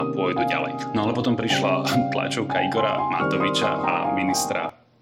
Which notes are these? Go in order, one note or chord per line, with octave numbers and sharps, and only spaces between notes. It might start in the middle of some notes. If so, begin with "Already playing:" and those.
Already playing: C3 D#3 A#3 C#4 D#6
F5 G#5
C#3 G3 C4 G5
F5
G#5
G5
G#5 C6
G#5 C6
D#3 G3 C4 C#6 F6
C6 D#6
G#5 C6
C6
G5 A#5
F5 G#5
G#5
G5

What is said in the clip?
pôjdu ďalej. No ale potom prišla tlačovka Igora Matoviča a ministra